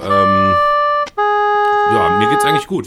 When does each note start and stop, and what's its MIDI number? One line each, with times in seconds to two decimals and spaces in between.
0.10 1.03 74
1.18 2.58 68